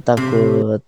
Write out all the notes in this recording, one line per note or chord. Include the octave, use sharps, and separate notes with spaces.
C3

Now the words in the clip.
takut